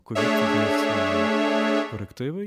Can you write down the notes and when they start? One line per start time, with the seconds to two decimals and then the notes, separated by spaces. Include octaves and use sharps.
0.15 A3 D4 G#4 C#5 E5